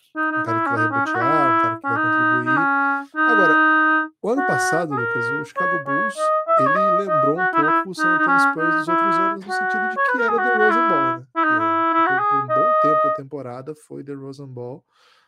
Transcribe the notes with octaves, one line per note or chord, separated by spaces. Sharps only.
D#4
D#4
E4
C#4
D#4
C#4
D#4
F#4
E4
C#4
D#4
D#4
C#4
D#4
F#4
G#4
A#4
C#5
C#5
D#5
E5
D#5
C#5
D#5
D#5
F#4
E4
D#4
E4
D#4
D#4
C#4
D#4
E4
F#4
C#5
B4
A#4
G#4
F#4
F#4
E4
E4
D#4
E4
E4
F#4
G#4
D#5